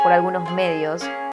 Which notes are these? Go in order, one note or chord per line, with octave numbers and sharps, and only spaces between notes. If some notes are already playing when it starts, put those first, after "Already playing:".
Already playing: C#4 G#4 G#5
C4 F4 G#4
A#3 C#4 F4 G#4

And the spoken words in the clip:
por algunos medios,